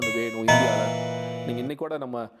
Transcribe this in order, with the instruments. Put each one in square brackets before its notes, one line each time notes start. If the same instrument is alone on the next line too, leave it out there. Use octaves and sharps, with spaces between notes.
[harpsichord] C#5
[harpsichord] A#2 E3 B4 [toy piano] D#5 A#5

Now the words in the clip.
ஒன்று வேணும் இந்தியாவில் நீங்கள் இன்றைக்கி கூட நம்ம